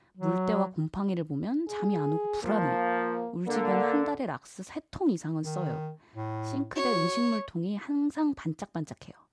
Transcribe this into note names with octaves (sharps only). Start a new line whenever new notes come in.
F#3
G#4
F3 A#3
D3 A#3
D#3
A2
F#4 C#5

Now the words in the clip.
물때와 곰팡이를 보면 잠이 안 오고 불안해요. 울집은 한 달에 락스 3통 이상은 써요. 싱크대 음식물통이 항상 반짝반짝해요.